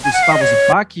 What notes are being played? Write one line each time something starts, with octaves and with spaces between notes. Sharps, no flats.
G#5
F#5
F5
D#5
C#5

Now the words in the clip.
Gustavo Zupac